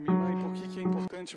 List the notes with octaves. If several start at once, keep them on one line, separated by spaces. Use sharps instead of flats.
F#3
F#3